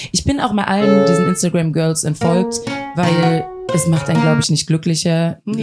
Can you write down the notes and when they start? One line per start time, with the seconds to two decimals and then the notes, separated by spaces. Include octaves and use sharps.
0.81 C#3 A4
2.21 A#3
2.67 C#4
3.03 D#3
3.22 F#4
3.69 C5
3.96 C#3
4.15 A#3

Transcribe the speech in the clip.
Ich bin auch mal allen diesen Instagram-Girls entfolgt, weil es macht einen, glaube ich, nicht glücklicher, Nee.